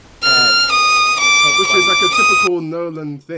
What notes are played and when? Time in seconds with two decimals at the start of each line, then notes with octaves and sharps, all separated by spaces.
0.24 F6
0.72 D#6
1.20 D6
1.67 D6
2.14 D#6